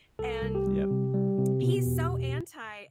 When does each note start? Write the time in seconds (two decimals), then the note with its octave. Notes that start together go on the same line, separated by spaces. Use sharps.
0.19 C2 A4
0.43 C2
0.55 G4
0.67 G3
0.91 C3
1.14 G3
1.38 C3
1.62 B2
1.86 E2
2.10 B2